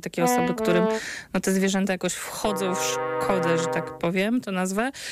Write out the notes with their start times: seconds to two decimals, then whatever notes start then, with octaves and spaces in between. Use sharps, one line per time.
0.19 B3
0.57 A3
2.43 C3 D#3 B4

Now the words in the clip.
takie osoby, którym no, te zwierzęta jakoś wchodzą w szkodę, że tak powiem, to nazwę,